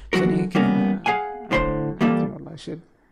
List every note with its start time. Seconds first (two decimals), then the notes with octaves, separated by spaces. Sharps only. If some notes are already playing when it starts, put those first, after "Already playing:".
0.13 D3 E3 F#3 F#4 A#4
0.55 G3 A#3 B3 C#4 A#4
1.06 G#4 F5 F#5 G#5
1.51 A2 D3 C5 B5 C6
2.01 E3 G3 A#3 F4 A4